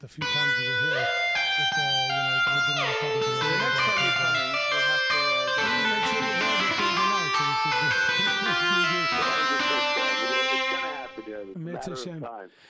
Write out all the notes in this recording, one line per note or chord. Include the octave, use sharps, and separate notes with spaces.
B4
F5
G5
G5
F5
F5
A4
A4
B4
C5
D5
F5
F5
E5
D5
C5
D5
C5
A4
B4
A4
C4
C4
D4
E4
E4
F4
G4
A4
B4
C5
B4
G4
F4
E4
B3
C4
D4
C4